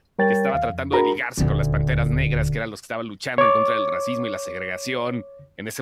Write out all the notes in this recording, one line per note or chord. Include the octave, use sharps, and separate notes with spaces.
G3 A#4 C#5 G5 A6
D#2 F5
F2
D4 F#4 G#4 A#4 A#5 B5
D#1 D2
C#5 D6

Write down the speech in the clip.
y que estaba tratando de ligarse con las panteras negras, que eran los que estaban luchando en contra del racismo y la segregación en ese